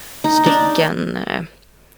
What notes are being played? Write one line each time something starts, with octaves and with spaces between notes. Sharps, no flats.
D#4
D4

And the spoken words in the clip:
stycken eh,